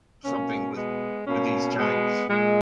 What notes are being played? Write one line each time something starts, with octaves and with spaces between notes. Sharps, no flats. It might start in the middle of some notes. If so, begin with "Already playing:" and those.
B2 A#3 C#4
G#3 B3
B2 A#3 C#4
G#3 B3
A#2 G#3